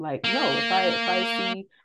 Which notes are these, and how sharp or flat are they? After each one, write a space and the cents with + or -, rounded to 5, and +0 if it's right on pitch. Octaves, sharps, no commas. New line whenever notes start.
A#3 -15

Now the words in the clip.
Like no, if I if I see